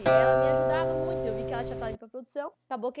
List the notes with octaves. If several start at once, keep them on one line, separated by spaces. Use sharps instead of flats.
C3 G4